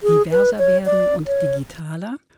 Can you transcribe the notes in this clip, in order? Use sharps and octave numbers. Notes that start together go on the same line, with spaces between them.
G#4
B4
C#5
D5
C#5